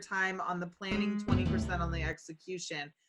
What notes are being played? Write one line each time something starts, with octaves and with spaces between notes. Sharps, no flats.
G#3
G2 D3 B3
D#2 A2 D3 A3
C2 C3